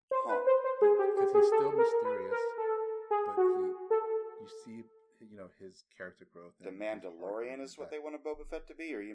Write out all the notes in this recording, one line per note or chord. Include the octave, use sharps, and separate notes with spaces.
C5
B4
C5
C5
G#4
G4
G4
G#4
A4
A#4
B4
A#4
A4
G#4
F#4
A4